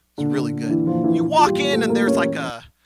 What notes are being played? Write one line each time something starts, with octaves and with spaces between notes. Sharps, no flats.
A#2 D3 D4
A#2
A#2
D4
A#2 E3 E4
A#2 F3 F4
A#2 E3 E4
A#2
A#2 F4
G3 G4
A#2
A#2 A3 A4
A#2 A#3 A#4
A#2 C#4 C#5
E3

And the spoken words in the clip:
It's really good. And you walk in, and there's like a